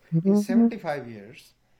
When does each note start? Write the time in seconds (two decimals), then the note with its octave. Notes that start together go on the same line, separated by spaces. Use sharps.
0.12 E3
0.24 G3
0.32 G#3
0.49 B3
0.53 A#3